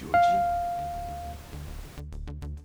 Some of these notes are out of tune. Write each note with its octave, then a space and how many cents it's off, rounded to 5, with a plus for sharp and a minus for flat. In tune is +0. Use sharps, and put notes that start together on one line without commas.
F5 +0